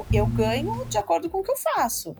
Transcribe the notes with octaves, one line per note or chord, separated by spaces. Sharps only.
A#2